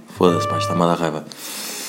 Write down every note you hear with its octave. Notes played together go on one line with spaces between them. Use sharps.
G2
G#2 D5
G#2